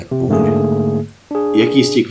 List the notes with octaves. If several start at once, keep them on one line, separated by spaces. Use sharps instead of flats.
C3
G#2 D3 A3 A#3 G#4
D4 G#4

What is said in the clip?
jako pomůže. Jaký z těch